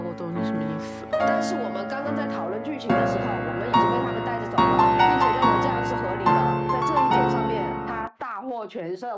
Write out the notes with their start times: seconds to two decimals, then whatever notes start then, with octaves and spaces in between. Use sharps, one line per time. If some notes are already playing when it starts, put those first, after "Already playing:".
Already playing: A2 A3 C#4
0.35 A2 A3 C#4
1.13 D#5
1.19 A2 A3 C#4 C#5 F5
2.04 A2 A3 C#4
2.89 C2 A#2 F3 C#5 F5
3.73 C2 A#2 F3 A#5 C#6
4.58 C2 A#2 F3 A#5 C#6
4.79 A5 C6
4.99 F#5 A#5
5.21 A5 C6
5.42 C2 A#2 F3 A#5 C#6
6.26 C#2 C#3 F3 A3 A5 C6
6.69 C6
6.82 C#6
6.96 A5 C6
7.10 C#2 C#3 F3 A3 F#5 A#5